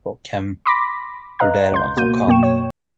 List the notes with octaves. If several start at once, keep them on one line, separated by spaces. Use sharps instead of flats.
B5 C6 D6 A#6 B6
B4 D#5 F5 A#5 F#6
C#2 C6 G6
B2 A#3 F#4 G6 D#7
F#2 B2 A#3 G5 C#6 E7
C#5